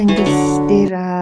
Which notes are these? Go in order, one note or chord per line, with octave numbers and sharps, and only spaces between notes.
E3
F#3
D3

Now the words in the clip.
ангил дээр